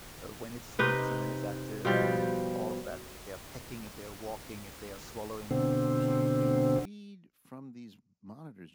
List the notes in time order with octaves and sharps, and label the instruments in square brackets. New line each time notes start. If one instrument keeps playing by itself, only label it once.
[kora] C3 D#4 B4
B2 F3 G3
[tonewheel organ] B2 D3 C4